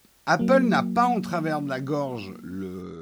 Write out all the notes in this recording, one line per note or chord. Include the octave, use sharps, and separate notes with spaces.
F#3 A#3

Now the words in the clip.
Apple n'a pas en travers de la gorge